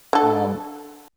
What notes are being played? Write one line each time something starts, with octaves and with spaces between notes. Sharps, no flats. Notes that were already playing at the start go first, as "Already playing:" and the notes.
D3 A4